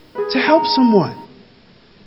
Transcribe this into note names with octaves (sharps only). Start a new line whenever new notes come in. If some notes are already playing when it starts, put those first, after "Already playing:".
G#4 B4
D#4 A#5
A#4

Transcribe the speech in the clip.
to help someone.